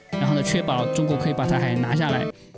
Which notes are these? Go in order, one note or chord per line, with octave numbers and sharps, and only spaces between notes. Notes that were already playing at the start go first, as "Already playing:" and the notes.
G3 E4
D#3
C4 D#4
B2
F3
A#3
A3 D#4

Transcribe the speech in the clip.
然后呢，确保中国可以把台海拿下来，